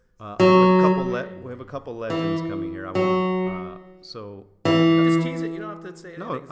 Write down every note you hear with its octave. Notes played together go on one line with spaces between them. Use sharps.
F#3
E3
F#3
E3